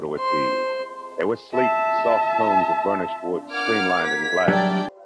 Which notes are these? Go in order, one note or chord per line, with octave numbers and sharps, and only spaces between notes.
C5 C6
E5 A5
A#4 F#5 D6 F6 G#6
B6
F#3 G3 D4 D5 E5 G5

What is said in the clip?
to a T. They were sleek, soft tones of burnished wood, streamlined in glass,